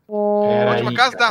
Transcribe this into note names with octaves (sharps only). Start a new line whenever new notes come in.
G#3